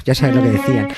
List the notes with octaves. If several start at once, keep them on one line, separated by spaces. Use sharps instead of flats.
C4
C#4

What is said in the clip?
Ya sabes lo que decían.